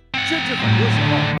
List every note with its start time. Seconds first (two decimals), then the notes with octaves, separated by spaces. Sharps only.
0.14 C4 F#5
0.59 A2 F#3 G3 C4
0.96 D3 D#3 A3